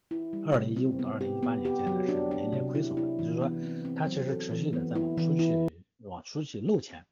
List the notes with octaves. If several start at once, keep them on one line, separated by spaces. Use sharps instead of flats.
E4
G3
C3
C4
B3
G4
B3
G4
F#3
D4
D4
C3
E4
E4
E3
B3
C4
C4
F#3
A4
E3
B3
E4
E3
E4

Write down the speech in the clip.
二零一五到二零一八年间呢，是年年亏损的，也就是说，它其实持续的在往出去往出去漏钱。